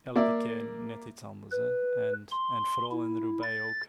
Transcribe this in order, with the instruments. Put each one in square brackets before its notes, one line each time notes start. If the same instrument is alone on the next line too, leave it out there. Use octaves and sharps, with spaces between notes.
[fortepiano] A#3 D5 E5
[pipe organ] B4
C6
E4
A6